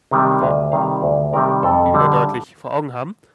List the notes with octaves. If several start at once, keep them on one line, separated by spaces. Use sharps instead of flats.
C3 D#3 G3
D2 D#5
C3 D#3 G3 F5
D2 D5
C3 D#3 G3 A#4
F2 A4
D3 G3